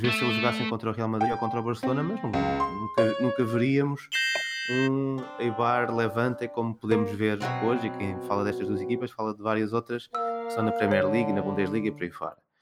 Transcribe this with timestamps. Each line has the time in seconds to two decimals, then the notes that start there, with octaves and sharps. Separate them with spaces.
0.04 A3 E5
1.21 G5
1.83 C4
2.33 C#2
2.60 C6
2.98 C#5
4.12 G6 A#6 C7 E7 F#7 G7
5.18 C4 D4
6.91 A#3
7.40 B2 D3 F#3 C4
10.15 A#3 A#4 F5 E6
10.91 D3 C#5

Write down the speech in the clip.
ver se eles jogassem contra o Real Madrid ou contra o Barcelona, mas nun- nunca, nunca veríamos um Eibar Levante como podemos ver hoje, e quem fala destas duas equipas fala de várias outras que estão na Premier League, na Bundesliga e por aí fora.